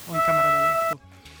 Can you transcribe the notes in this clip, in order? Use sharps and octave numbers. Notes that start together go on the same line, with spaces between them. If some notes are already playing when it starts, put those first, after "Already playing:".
E5
E5